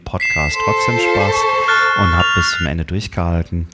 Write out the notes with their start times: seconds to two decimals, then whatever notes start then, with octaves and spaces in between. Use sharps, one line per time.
0.20 B6 C7 E7
0.54 A4 C5 C6
0.96 F4
1.31 C#6
1.68 F6 F#6 A6
2.20 F7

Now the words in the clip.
Podcast trotzdem Spaß und habt bis zum Ende durchgehalten.